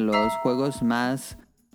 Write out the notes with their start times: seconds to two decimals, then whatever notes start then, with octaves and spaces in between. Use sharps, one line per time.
0.13 E5 A#5 E6 C7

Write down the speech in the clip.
los juegos más